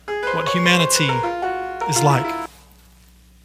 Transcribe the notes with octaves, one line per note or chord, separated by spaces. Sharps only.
G#4
B4
C5
C#5
C5
C5
B4
A#4
F4
F#4
A#4
F4
E4
E4